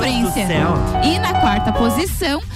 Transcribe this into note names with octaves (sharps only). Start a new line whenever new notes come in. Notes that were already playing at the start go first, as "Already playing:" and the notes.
Already playing: F2 C3 F#5
G5
F#2 D#3 F#3
F#5
F#5
C#5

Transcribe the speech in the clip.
Deus do céu. E na quarta posição,